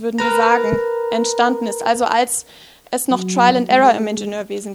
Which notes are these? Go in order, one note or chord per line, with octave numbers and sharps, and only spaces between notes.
A#4 B4 A#5
F#3
G#3